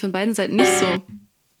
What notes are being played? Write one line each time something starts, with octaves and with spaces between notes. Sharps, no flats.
G3 C#4 F#4 G4 D5 F#5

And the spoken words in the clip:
von beiden Seiten nicht so.